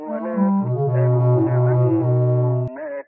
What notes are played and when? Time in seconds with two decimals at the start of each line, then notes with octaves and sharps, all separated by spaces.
0.08 A3
0.35 G3
0.62 B2
0.74 C#3
0.86 B2
1.16 B2
1.36 A2
1.44 B2
1.71 B2
1.85 A2
1.99 B2